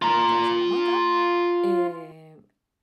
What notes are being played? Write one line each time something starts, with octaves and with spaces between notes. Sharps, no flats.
F4 A#5